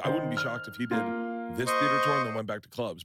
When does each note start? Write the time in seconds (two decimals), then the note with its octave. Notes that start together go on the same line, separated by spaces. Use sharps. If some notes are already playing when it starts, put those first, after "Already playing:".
0.04 D#3 C5
0.37 F6
0.91 A#3 F4
1.67 C5 D#5 C#6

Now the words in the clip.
I wouldn't be shocked if he did this theater tour and then went back to clubs.